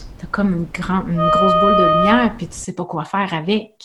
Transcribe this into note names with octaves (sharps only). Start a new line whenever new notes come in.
D#5